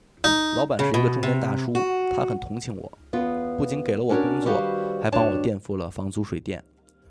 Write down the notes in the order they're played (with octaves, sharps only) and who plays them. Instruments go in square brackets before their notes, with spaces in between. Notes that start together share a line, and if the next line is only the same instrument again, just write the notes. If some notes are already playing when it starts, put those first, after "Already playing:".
[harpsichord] D#4
[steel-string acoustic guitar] C#3
B2
C3
F#4
[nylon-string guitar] E2 B3 F4
C#4 D4 F#4 A4 A#4 C#5
D#3 G3 F#4 B4 C5 F5
D2 G2 D4 C#5 A5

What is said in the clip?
老板是一个中年大叔，他很同情我，不仅给了我工作，还帮我垫付了房租水电。